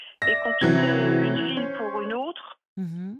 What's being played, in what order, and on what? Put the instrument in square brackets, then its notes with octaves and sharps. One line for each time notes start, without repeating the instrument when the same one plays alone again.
[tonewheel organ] D5 E5 [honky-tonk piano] A#6
[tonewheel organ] C3 C4 C#4 [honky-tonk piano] E3 F#3 G#6
[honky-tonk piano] C#4 [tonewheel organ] C5 C#5